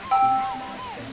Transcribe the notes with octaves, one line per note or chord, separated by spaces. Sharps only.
G5 E6